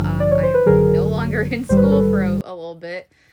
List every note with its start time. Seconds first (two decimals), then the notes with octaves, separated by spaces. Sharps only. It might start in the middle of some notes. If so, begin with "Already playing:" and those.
Already playing: A1 G2 D3 F3
0.20 D5
0.31 C#5
0.43 C5
0.54 B4
0.66 G#1 F#2 D3 F#3 G#4 A#4
1.69 A1 G#2 D#3 G3 C5
1.77 B4
1.84 A#4
1.91 A4 B4